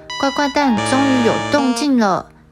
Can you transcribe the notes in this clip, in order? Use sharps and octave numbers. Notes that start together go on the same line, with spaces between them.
B5
D#3 G#5 A#5
A2 D5
A#3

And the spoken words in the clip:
怪怪蛋终于有动静了。